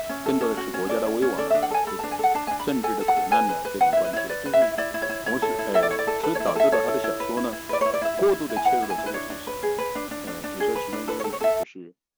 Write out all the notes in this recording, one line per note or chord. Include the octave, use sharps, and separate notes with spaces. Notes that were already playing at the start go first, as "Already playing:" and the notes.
Already playing: E5
C#4
A4
C#4
F#4
C#4
A4 D5
C#4
C#4
A4 D5
E5
D4
F#5
A4 G#5
A4 B5
A5
D4
G#5
A4 F#5
D4 A5
G#5
D4
B5
A4
A4 G#5
A4
F#5
A4
B4 G#5
B4
B4
B4 F#5
E5
E4
B4
E4 C#5
B4 D5
B4
E5
E4
E4 D5
E4
C#5
E4
E4 C#5
A4
E4
A4 E5
D5
E4 C#5
D5
A4
A4 B4
C#5
E4
D5
A4 E5
A4 C#5
E4
E4
B4
E4
E4
B4 D5
C#5
E4
D5
E4 E5
E4
E4
E4
G#5
B4 F#5
E4
G#5
E4
B4
D4 C#5
D4
B4
G#4
B4
D4
D4
D4
D4
G#4
B4
D4
A4 B4
C#5
A4
C#5
A4 E5